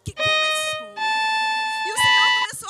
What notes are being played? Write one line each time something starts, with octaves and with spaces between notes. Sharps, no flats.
D#5
A5
A5 B5